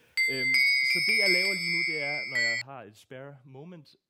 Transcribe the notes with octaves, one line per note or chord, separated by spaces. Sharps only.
C7
C#7
D7
D7
C7
C7
B6